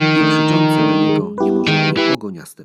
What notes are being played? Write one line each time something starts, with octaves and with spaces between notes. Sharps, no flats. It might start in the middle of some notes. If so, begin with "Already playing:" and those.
Already playing: D#3 F3
A3 D4
F3
A3 D4
G#3
B3 E4 G4 B4
D#3 G#3
E3 G4 B4